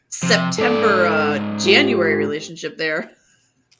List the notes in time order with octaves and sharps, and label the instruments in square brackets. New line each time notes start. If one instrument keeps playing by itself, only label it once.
[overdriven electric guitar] C3 [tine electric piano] F3
[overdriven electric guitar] G#2 D5 [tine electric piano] A4
[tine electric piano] G#3 F4 G4